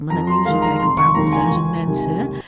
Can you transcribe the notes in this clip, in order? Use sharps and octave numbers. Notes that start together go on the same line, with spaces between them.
F2 A#5
C6
D#3 G#3 F5
A#5
F1 C6
C#6
D#2 D#3 G#3 A#5
G#5
C#2
C3 D#3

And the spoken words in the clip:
Maar naar Nieuwsuur kijken een paar honderdduizend mensen.